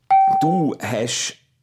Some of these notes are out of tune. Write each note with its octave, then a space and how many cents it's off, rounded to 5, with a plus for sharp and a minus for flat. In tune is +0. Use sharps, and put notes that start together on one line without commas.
G5 -20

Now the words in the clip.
du hast